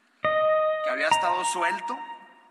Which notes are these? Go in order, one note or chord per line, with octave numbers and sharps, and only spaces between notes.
D#5
A#5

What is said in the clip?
que había estado suelto